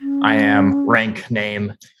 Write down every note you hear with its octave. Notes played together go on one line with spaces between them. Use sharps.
C#4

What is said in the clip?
I am rank name